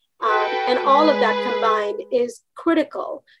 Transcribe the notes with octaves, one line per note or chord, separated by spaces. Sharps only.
F#4 A4 B4 G5
G#3 G#4 B4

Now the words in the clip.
um, and all of that combined is critical